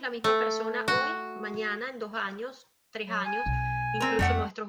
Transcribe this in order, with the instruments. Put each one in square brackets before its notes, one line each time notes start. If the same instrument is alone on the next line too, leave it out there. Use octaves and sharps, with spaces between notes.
[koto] A3
F#4
[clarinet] F#3
G#5
[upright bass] B1
[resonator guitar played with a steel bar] C4 A#4
[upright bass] F2 F4 [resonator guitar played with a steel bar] G3 A3 F#5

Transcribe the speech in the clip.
la misma persona hoy, mañana, en dos años, tres años, incluso nuestros